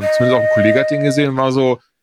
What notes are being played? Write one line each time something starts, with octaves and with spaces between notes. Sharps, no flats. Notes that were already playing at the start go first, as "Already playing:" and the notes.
D#5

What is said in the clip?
Und zumindest auch ein Kollege hat den gesehen war so,